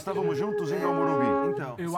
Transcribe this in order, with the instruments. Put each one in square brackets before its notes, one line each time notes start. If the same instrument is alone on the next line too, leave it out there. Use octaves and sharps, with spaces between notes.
[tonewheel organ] G#4
[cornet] C#4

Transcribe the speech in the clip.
estávamos juntos indo ao Morumbi. Então. Eu